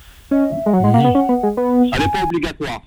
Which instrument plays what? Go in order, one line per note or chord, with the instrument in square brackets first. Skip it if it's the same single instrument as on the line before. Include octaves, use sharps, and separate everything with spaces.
[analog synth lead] C#4 [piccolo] D#5
[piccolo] E5
[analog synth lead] G#3
[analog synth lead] F#3 [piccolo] F#5
[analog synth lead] G#3
A#3
B3
C#4
B3
G#3
B3
[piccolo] G#5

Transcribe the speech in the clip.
Mhm. Elle n'est pas obligatoire.